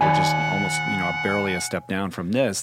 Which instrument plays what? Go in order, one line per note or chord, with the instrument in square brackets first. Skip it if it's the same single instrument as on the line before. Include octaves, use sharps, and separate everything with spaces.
[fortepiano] D#2 D5 B5 [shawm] F#5 [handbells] G#5